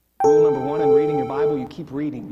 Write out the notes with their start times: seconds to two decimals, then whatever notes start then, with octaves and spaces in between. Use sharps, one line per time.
0.20 A4 G5